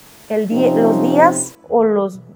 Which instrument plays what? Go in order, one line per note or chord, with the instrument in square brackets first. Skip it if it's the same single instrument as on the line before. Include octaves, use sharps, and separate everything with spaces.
[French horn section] C3 F3 C4 C#4 D#4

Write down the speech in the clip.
el los días o los